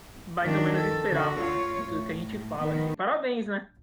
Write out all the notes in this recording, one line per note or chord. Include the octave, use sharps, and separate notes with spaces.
D#3 D4
A4
D3 F#4
F4 C#5
A2
D#3 B3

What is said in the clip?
mais ou menos esperava, né? Por tudo que a gente fala aqui. Parabéns, né?